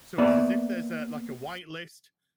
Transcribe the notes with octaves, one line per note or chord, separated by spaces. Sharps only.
A#3 B3 D5 E5